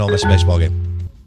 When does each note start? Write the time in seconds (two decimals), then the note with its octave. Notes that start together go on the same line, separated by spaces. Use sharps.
0.08 G#4
0.22 F2 G3 F#6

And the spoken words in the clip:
Ole Miss baseball game.